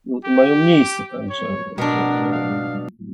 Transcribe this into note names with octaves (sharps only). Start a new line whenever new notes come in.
G4
C#5
B2 D4 A#4
F5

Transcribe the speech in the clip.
mają miejsce, tak, że, że, że,